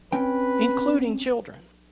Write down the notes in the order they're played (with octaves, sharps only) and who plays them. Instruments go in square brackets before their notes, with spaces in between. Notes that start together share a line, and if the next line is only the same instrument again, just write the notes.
[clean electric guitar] C4 C#4 G5 [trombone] B4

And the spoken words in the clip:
including children.